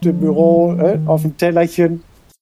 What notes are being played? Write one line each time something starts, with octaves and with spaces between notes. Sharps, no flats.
F3
F#3
F#3
F3
D#3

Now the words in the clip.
dem Büro, äh, auf dem Tellerchen.